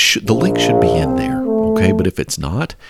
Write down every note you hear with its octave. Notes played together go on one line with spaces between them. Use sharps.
A#1
C4
A3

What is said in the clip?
should the link should be in there. Okay, but if it's not,